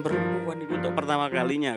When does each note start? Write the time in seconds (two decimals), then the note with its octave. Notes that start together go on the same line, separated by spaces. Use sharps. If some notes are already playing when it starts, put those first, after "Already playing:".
Already playing: A#4
0.11 G2 F3
0.70 G2 F3
1.32 F3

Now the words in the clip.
perempuan itu untuk pertama kalinya